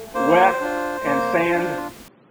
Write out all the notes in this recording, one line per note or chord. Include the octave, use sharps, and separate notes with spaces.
A#3 C5
D4 F4
A#3
D4 F4